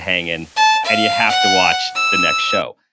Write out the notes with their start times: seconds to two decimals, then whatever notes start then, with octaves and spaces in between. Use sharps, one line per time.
0.56 A5
0.85 F5
1.29 F#5
1.95 E6